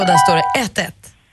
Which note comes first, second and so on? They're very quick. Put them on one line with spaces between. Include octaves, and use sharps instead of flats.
F#5 F#6 G5 B5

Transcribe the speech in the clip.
Och där står det 1-1.